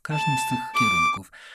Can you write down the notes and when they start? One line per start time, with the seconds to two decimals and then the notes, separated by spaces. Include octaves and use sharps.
0.12 A5
0.75 D6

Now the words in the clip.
każdym z tych kierunków.